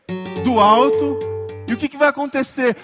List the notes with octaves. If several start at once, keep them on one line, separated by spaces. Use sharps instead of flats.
F#3
G4
F#2 A4
D3
G2
G2
G2
G4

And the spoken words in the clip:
do alto, e o que, que vai acontecer?